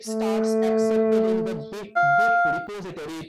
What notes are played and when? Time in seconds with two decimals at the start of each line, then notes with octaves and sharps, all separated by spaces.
0.07 A3
1.96 F5